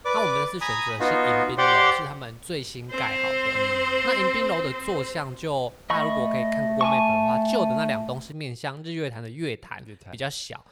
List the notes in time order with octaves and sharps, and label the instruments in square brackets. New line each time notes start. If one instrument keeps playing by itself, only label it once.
[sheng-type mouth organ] B4 D5 D6
G#5 A#5 B5 D#6
B3 D#4 F4 F#4
G4 C5 D5 F#5 G5 C6
[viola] C4 C5
[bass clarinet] A3 [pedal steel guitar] D#5 B5 C#6
[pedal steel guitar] G#5 A5 C#6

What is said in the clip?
那我们这次选择的是迎宾楼，是他们最新盖好的。嗯、那迎宾楼的坐向就，大家如果可以看 Google Map 的话，旧的那两栋是面向日月潭的月潭，比较小。